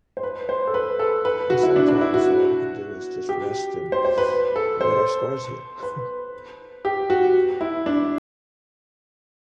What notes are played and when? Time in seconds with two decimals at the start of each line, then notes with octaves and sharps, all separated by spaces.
0.17 C5
0.23 B4
0.49 C5
0.67 A4
0.74 B4
0.99 A4
1.25 B4
1.50 F#4
1.63 E4
1.76 D4
1.88 D4
2.01 E4
2.14 F#4
3.29 G4
3.92 C5
4.05 C5
4.18 B4
4.56 A4
4.81 C5
5.83 B4
6.85 G4
7.10 F#4
7.61 E4
7.86 D4